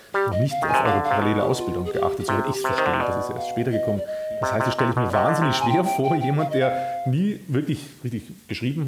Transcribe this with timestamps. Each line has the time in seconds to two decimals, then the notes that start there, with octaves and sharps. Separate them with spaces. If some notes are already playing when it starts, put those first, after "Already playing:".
0.14 G3 G4
0.32 D#5
0.50 F5
0.62 D#3
0.68 G#5
0.74 C3
0.85 D3 F5
1.04 F5
1.11 C3
1.22 B2
1.40 G4
1.57 F4
1.85 G#4
1.93 G4
2.20 G4
2.28 C3 F4
2.43 G#4
2.53 G4
2.64 C3
2.70 B4
2.77 D#3 C5
2.86 D3
2.94 C3
3.00 B2 D5
3.36 F5
3.72 D#5
3.97 D5
4.06 D#5
4.42 C3
4.60 C3
4.79 C3
4.97 B2
5.10 D5
5.13 C3 D#5
5.28 D3
5.42 C3
5.50 G5
5.60 G#5
5.69 G5
5.85 G5
6.04 G5
6.20 G5
6.38 F5
6.50 D#5
6.60 F5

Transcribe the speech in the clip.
noch nicht auf eure parallele Ausbildung geachtet, soweit ich es verstehe. Das ist erst später gekommen. Das heißt, das stelle ich mir wahnsinnig schwer vor, jemand, der nie wirklich richtig geschrieben